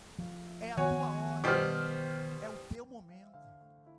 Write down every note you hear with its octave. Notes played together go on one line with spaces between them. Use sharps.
F3
D#3 F3 B3 F#4 C#5 G#5
B2 G3 G4 C5 F6